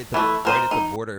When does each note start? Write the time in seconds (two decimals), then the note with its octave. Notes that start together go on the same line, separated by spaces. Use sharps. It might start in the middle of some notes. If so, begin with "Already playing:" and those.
0.14 E3 A3
0.45 A#4 C5 D#5
0.71 D#4